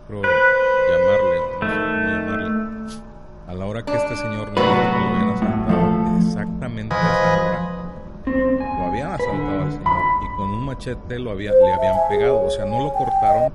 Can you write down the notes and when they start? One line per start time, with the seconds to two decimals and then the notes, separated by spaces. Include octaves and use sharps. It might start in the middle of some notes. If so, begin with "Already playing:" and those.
0.24 B4 C5
1.62 D#3 A3
3.87 D4
4.57 C2 A2 F#3 B3 F#4 B4
5.42 A2
5.69 F3 A3 A4
6.91 F3 B4 D#5 G#5
8.27 C4
8.60 G#5
9.20 B4
9.33 D3
9.86 B5
11.49 C5
11.62 A5
11.78 E5
11.94 G#5
12.10 G#4
12.25 C#5
12.70 G#5
12.94 G5
13.27 D#5